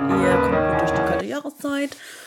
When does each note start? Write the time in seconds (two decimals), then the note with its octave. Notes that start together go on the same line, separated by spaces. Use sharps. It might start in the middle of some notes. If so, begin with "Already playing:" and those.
Already playing: G#1 C#3
0.10 D#2
0.20 B4
0.31 D#2
0.52 D#3 C#5
0.72 E2
0.94 E2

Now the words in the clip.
Ihr kommt gut durch die kalte Jahreszeit